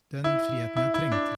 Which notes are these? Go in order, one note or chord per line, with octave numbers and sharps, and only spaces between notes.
E4
E4
E4
D4